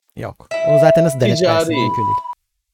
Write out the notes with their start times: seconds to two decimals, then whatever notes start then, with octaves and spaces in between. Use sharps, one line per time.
0.51 E4 E5
1.74 B5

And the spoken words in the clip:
Yok. Onu zaten nasıl denetlersin mümkün değil.